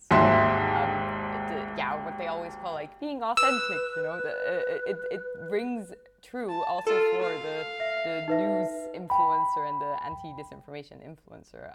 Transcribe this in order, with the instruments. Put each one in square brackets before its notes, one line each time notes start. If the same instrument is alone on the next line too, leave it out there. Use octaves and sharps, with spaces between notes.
[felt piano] G#1 D#2 G#2 E5 C6
[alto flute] B4 [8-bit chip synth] E6
[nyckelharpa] A5
[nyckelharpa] F4 [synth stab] A4
[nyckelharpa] F5
[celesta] E5
D#4 B4 E5
[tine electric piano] G5 B5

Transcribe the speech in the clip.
So um, the, yeah, what they always call like being authentic, you know, the, uh, it, it rings true also for the the news influencer and the anti-disinformation influencer.